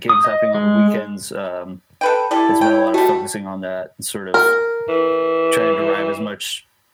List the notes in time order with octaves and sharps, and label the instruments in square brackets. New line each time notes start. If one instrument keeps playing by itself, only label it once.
[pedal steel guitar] D#6
D#5
G#3
[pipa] A4 B4 G5
[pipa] G3 A4 [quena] E4 [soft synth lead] D5
[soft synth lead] C#5 [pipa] G5
[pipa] G3 A3 [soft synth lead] F#4
[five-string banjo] A#4
[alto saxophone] E3